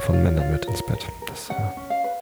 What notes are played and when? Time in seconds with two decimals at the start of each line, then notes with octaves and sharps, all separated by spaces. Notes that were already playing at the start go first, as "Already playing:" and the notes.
Already playing: C#5
0.13 F4
0.40 F4
0.68 A#4
0.95 A#4
1.22 A#4
1.49 C#4 F#5
1.77 C#4
1.90 F5
2.04 B4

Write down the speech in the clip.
von Männern mit ins Bett. Das äh,